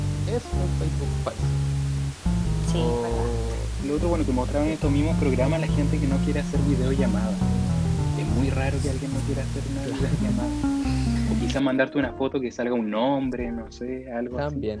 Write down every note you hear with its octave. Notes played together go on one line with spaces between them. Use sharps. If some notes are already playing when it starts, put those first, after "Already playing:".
Already playing: G#1 G2 D3
C#2 C#3
C#2 C#3
A#1 A2 F3
D#3
E3
A#1 A2
A#1 G#2
A#1 G#2 D#3
F3
D#3
B1 A#2 E3
F3
B1 A#2 E3
F#3
F#1 E2 B2 F#3
E3
D3
F#1 E2 B2 D#3
A#1 A#2
A#1 A#2 E3
G#3
D4
C#4
C2 C3 C4
A#3
A3
B3